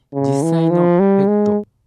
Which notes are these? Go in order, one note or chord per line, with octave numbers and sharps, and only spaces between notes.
C#3
E3
F3
G3
G#3